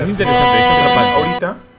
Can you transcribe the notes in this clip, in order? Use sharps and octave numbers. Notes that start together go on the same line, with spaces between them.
B3 B5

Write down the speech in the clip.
Es tío. interesante, es Se estrena atrapante. Ahorita.